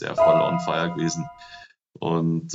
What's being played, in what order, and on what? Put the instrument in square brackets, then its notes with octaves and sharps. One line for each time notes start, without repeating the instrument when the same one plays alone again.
[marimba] E5 [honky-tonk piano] F5 B5 D#6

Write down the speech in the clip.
der voll on fire gewesen. Und